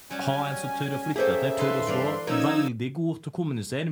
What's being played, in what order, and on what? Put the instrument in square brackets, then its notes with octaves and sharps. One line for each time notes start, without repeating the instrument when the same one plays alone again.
[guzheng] F#3 G3 [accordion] C#4 G#5
[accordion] C#3 E5 [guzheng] A3 A#3 G4 [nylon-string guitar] G#4 C5
[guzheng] D#4 A4 B4 [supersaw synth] C6
[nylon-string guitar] G2 C4 [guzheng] E3 D5 F5
[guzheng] F3 A4 [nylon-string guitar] C#4 A#4 [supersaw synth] D#4 E6 G#6